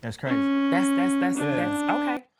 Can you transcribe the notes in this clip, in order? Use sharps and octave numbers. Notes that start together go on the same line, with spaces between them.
C#4
D4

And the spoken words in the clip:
That's crazy. That's that's that's Yeah. that's okay.